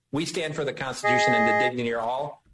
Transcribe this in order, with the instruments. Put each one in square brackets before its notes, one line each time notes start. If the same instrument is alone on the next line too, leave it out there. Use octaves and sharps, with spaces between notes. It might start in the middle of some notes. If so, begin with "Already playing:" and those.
[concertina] G#4 D#5